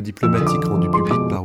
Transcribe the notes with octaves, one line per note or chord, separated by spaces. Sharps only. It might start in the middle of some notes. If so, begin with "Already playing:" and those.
F2 E6
D#6
D3
D6
F2
F2
G#3 C6
B2 D6